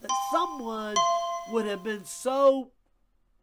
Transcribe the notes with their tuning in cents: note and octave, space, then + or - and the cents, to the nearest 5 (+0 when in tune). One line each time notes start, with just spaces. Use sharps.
G5 +25 C6 -15
F5 -40 C6 +0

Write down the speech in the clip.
that someone would have been so